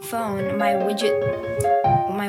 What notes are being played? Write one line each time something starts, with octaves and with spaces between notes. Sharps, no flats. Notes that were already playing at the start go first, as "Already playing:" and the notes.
Already playing: G4
A#4 C5
C#5
C#4
C#5 F5
G4
C5 D#5
G#4 C#5
C#5
F4 D#5
C#5
G#4
C#5 F5
F4 D#5 G5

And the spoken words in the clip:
phone, my widget, my